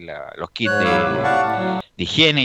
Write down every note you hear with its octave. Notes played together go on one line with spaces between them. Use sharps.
G#2 C#5 F#6
F#3 F5 B5 D6 E6
A2 C3
D5 F5 F#5 A5 C#6
A2
F#3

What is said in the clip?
la- los kits de, higiene